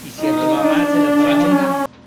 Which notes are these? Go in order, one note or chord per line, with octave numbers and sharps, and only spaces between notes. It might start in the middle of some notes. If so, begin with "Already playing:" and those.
D#4
D4
C#4